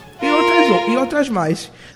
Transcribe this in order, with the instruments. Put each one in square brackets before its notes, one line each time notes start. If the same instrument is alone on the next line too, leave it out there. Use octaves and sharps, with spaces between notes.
[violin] F4 A#4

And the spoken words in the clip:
e outras, e outras mais.